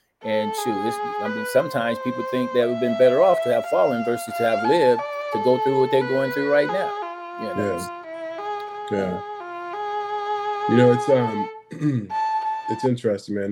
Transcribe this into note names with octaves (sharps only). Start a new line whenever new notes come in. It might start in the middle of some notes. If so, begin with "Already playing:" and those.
A4
G#4
B4
C5
E5
F5
F5
A5
D5
A4
B4
G#4
F4
E4
G#4
G#4
F4
G#4
A4
A5
A5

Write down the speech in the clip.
And shoot, it's, I mean, sometimes people think that would have been better off to have fallen versus to have lived to go through what they're going through right now. You know. Yeah. yeah. Uh, you know, it's um, it's interesting, man.